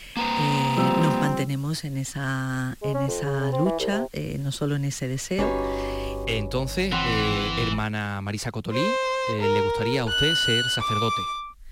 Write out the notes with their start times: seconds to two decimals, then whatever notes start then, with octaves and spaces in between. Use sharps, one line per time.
0.17 A#3 B4 C5 A#5
0.77 F3 G3 C4 E6
2.81 G#3
2.94 C#4
3.07 F2
3.24 C#3
3.40 C#3
3.52 C4
3.65 E3
3.79 C2
3.91 C3
5.39 G1 C#4 D#4 F#4 G4 B4
6.92 E3 C4 F#5 C6
8.73 C5
9.41 A#4
10.09 F#6
10.81 D6